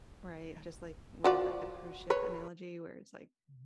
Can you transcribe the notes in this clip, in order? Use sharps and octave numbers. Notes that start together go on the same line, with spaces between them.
F3 F#4 D5
B4 C#5